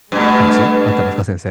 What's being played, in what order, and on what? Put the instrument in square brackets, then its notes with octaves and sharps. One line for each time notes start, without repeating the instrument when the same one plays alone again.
[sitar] G2 B2 [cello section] G#3 A3